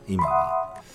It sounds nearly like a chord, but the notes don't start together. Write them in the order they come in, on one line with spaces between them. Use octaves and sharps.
B5 C6 E5 D#6 F#5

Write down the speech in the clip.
今は。